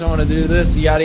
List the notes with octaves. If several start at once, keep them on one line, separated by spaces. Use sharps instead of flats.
F2
G1
E2
A#1
A1